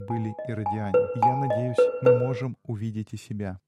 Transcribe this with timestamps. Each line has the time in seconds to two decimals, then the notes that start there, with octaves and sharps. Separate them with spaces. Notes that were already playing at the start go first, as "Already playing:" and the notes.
Already playing: B4
0.10 G#5
0.39 D#5
0.66 G#5
0.94 B4
1.23 G#5
1.50 D#5
1.78 B4
2.06 B4